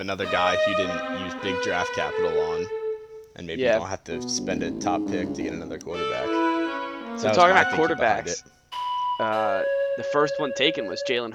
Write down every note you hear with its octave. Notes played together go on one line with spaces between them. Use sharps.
D#5
C4
B4
A4
B2
G1
D1
A1
G#2
G2
C#2
G#1
A4 D5
E4 B4
C#4
A#3
C4 F#5
B5
C#5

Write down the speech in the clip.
another guy who didn't use big draft capital on, and maybe Yeah. you don't have to spend a top pick to get another quarterback. So was talking about quarterbacks, uh, the first one taken was Jalen